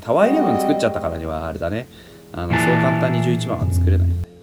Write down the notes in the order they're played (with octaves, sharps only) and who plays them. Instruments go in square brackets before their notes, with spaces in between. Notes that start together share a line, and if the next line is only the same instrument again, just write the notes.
[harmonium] G3 G#3 C4 F#4 D#5
[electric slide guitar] A#2 E3 E4 G#4 B4 A5
[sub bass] F2